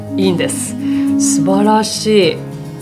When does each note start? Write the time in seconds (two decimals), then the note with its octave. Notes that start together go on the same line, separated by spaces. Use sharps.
0.09 C#4
0.33 C#4
0.50 C#4
0.57 B3
0.68 B3
0.79 C#4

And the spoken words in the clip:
いいんです。素晴らしい。